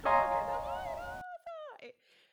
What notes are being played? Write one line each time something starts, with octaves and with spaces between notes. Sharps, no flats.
C#5 D#5 F5 G#5 A#5 C6